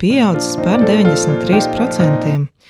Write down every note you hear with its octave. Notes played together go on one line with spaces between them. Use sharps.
A#2
F3 D4 F4
A#2 C4 D#4
D5
A#2 A4 C5
F3 F4 A4
A#2
A#2 D#4 G4
F3
A#2 C4 D#4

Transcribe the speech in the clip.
pieaudzis par 93%.